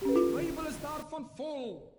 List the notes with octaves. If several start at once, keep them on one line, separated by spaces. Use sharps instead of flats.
C#4 F4 G4 A4 B4